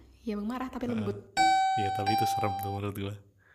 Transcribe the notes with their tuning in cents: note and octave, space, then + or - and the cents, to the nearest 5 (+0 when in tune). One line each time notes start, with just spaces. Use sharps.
G5 -45
G5 +5